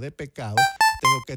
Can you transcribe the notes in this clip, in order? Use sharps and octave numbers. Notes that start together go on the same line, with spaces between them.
G5
A5
C6